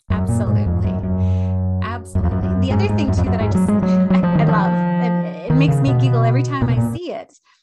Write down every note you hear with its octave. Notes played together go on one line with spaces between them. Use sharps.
F#2
A#2
G#2
F2
F#2
F#2
F#2
F2
F#2
F#2
G#2
G#2
F#2
F2
F#2
G#2
F#3
G#3
F#3
F#3
F3
D#3
F3
D#3
C#3
B2
A#2
B2
A#2